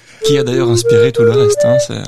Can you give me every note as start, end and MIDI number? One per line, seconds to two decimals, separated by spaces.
0.23 0.40 69
0.51 0.79 65
0.84 1.03 70
1.16 1.30 70
1.33 1.52 68
1.57 1.79 74